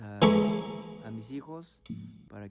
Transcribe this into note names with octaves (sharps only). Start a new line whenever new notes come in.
E3 G#3 A4 A#5 C#6 D6